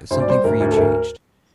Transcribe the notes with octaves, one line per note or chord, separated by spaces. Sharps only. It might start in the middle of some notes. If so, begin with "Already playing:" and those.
D2 C5
D5
G3 C5
D2 A#4
D2
A4
D2 A#4